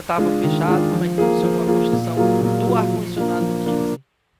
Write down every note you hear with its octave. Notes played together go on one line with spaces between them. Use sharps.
G#3 D4 F4 G#4
D#3
G#3 D4 F4 G#4
F3
A#3 F4 G#4
F3
A#3 F4 G#4
A#2
F#3 A#3 F4 G#4
A#2
F#3 A#3 F4 G#4
F3
A#3 D4 F4
F3
A#3 D4 F4